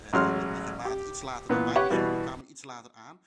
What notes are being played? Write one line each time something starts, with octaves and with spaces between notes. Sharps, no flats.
A1 F#3 G#3 C6 F6
G4
A#2 E3 B3
G4 B4 C#5 F#5 C#6
B2 E3 G3 B3 F#4